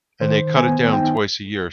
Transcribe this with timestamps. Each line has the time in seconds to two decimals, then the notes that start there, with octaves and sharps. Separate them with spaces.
0.21 D#3 C5
0.57 B3 G#5
0.93 D#4 G5